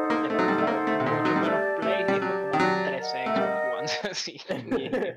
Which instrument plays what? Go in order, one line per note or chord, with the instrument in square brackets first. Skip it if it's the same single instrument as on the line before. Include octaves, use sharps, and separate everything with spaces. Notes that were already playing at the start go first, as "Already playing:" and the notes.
Already playing: [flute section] D#4 A4 C5 F#5
[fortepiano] A#3
[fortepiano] A3 [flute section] D#4 A4 C5 F#5
[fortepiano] F#3
G3
A3
[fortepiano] A#3 [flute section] D#4 A4 C5 F#5
[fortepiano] A3
C3
[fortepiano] A#2 [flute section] D#4 A4 C5 F#5
[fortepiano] F#3
G3
[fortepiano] A3 [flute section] G4 D5 A5
[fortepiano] A3 [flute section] G4 D5 A5
[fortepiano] G3
[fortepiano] F#3 [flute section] G4 D5 A5
[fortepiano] D#3
[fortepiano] F#3 [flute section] G4 D5 A5
[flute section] A#4 D#5 F#5
[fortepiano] A3
[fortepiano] G3 [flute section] A#4 D#5 F#5
[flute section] A#4 D#5 F#5